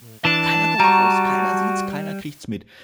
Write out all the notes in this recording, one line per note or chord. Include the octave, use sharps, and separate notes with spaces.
E3 D4 A5
G3 F#4 A#5 C#6